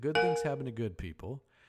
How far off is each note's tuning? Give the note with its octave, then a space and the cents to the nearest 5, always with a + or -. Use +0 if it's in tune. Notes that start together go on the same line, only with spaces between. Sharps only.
A#4 -5 F5 +40 G#5 +0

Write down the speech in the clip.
good things happen to good people